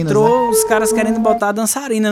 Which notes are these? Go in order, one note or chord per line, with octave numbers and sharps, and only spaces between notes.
A#5
A4
A4
A#3
F5